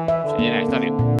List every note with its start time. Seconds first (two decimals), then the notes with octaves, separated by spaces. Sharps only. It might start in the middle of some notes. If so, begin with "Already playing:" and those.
Already playing: E3
0.08 E5
0.24 D3
0.39 A#3
0.69 C4
0.99 A#2